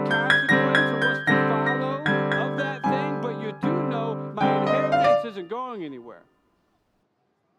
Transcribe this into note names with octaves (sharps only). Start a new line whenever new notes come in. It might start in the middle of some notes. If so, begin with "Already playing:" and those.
Already playing: D3 G3 C4
G6
G#6
D3 G3 C4 A#6
G#6
G6
D3 G3 C4 A#6
A#6
D3 G3 C4 G#6
G#6
G6
D3 G3 C4 G#5
D3 G3 C4
D3 G3 C4 G5
D#5
F5
D5